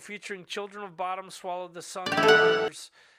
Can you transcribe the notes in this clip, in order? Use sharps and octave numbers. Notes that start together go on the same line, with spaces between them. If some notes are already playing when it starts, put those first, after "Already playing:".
D5
G4
E4
A4
F#5